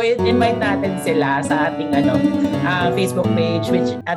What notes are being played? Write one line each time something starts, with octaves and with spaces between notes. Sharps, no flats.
F#2 F#3
B3
A2 A3
C#3 C#4
D3 D4
C#3 C#4
C#4
D3 D4
C#4
D4
C#4
D4
C#4
D4
C#3 C#4
C#4
B2 B3
A2 A3
B2 B3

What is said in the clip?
in- invite natin sila sa ating ano ah, Facebook page which at